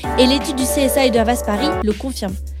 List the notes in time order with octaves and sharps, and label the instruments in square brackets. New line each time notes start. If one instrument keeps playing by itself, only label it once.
[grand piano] E2 D3 A3 D4 G4 [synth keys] F#5
[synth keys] G5
D5
C#5
B4
C#5
[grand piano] F#3 A3 C#4 F#4 [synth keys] G5